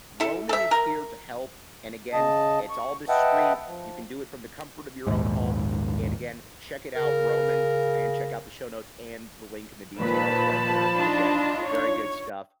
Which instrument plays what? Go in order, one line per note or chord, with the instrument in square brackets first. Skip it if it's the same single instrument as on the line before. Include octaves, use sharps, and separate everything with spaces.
[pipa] E4 A4
A4 E5
A#4
[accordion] C#3 D#5 A5
C#6
B4 D#5 E5 F#5 G5 A5
F3
[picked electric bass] A#1 D#2 G#2
[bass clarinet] C#3 [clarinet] A#4
[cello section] A#2 D#3 B4 [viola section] F3 A5 B5
[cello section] D4 D#4 F4
[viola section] C#5